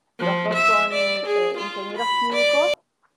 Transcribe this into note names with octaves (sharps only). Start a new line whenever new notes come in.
F3
E5
D5
G#4
F4
B5
D5